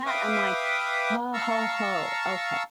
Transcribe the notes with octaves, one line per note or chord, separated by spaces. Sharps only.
B4 E5 F5 G5 D6 D#6
F5 A5 A#5 C#6 E6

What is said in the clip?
that. I'm like, oh, ho, ho. Okay.